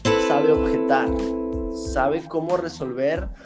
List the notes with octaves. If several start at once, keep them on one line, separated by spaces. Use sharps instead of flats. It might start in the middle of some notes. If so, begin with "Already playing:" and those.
C4 E4 A4 B4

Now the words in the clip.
sabe objetar, sabe cómo resolver